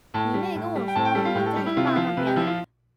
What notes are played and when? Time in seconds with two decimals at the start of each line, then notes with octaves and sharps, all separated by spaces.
0.14 A2 A5
0.34 G3
0.55 A2
0.75 G3
0.88 G5
0.95 A2 A5
1.05 G5
1.15 G3 A4
1.25 F4
1.35 A2 G4
1.46 A4
1.56 G3 G4
1.66 E4
1.77 C3 F4
1.87 E4
1.96 F3 F4
2.07 F4
2.17 C3 B4
2.27 G4
2.36 F3 E4
2.47 F4